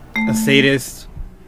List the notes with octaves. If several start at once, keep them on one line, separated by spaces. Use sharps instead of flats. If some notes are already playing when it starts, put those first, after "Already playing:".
A3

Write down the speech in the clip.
a sadist.